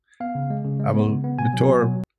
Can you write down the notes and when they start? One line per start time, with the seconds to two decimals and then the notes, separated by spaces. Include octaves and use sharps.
0.20 B3 F5
0.35 C#3
0.50 G#3
0.64 C#3
0.80 G#3
0.94 B3
1.09 C#3
1.24 B3
1.38 B2 G#5
1.53 F#3
1.68 B2
1.83 F#3